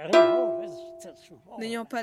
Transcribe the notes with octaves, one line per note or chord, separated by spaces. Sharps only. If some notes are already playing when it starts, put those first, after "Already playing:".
E4 F4 G4 E5